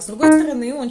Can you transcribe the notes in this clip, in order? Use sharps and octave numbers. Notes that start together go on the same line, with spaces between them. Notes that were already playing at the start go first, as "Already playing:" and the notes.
D#4